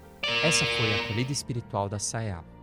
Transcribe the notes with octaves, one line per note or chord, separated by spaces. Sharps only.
A#4 D5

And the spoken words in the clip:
Essa foi a acolhida espiritual da SAEA.